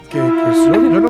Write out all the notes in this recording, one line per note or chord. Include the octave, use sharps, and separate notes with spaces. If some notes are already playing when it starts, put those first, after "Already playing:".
E4 F4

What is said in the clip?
que- que yo, yo no